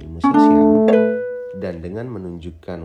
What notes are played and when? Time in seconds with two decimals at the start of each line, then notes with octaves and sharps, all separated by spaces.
0.24 C#4
0.34 A3 D4
0.88 C#5
0.93 B4